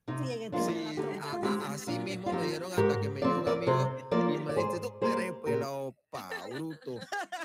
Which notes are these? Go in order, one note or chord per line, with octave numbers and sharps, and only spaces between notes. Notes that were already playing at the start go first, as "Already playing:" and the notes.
C3 D#4
F3 A#3 D4 F4
D3 D#4 G4
F4
G#3 C4 D#4 G4
A#2 D4 F4
F4
F3 C4 D#4 G4
G#2 G4 A#4
F3 C4 D5
A#4 D5
C3 G#4 C5
F3 A#3 A#4 D5
D5
G#2 G#4 C5
G3 A#3 G#4 C5
A#2 G4 A#4